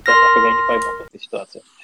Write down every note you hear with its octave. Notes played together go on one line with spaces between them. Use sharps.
A#4 C6 F6 A#6